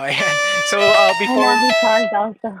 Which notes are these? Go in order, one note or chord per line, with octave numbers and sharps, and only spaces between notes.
D5
E5
A#5
A5
E5